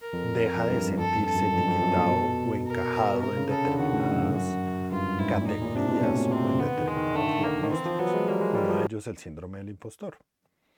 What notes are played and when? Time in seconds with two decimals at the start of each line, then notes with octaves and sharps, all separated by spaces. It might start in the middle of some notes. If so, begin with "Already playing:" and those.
Already playing: A#4
0.13 F2
0.56 F2
0.70 G2
0.83 F#2
0.98 F2 A4
1.16 G2
1.26 A4
1.36 F#2
1.54 F2
1.68 F2
1.82 F#2
1.96 A#2
2.10 B2
2.66 A#4
3.14 B2
3.22 C3 A#4
3.37 C#3
3.51 C#3 A4
3.64 D3
3.79 D#3 F#4
3.93 A2
4.11 F#2
4.21 G2
4.34 F#2 F#4
4.91 G2 F4
5.19 G#2 E4
5.41 A#2
5.47 A2 D#4
5.62 A#2
5.75 C3 D4
5.89 B2
6.03 A2 C#4
6.17 A#2
6.31 C3 C4
6.45 C#3
6.59 D3 B3
6.77 D#3
6.88 G#3
6.97 D#3
7.15 D3 A3
7.43 A#3
7.64 D#3
7.72 E3 C4
7.85 F3
7.99 F#3 B3
8.14 G#3
8.28 G3 A#3
8.41 G#3
8.55 G3
8.70 F3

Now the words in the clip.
deja de sentirse etiquetado o encajado en determinadas categorías o en determinados diagnósticos. Uno de ellos el síndrome del impostor.